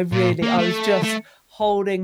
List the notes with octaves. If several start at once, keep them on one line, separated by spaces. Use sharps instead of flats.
A#2
A#3
A3
A3